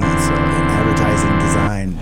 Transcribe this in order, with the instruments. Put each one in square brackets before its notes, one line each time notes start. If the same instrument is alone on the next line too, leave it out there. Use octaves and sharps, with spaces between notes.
[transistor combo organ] E2 D3 C4